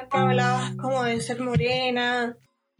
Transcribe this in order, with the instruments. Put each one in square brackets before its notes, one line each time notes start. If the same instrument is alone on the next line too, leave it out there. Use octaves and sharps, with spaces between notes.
[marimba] C3 G3 F#4 G#5 C#6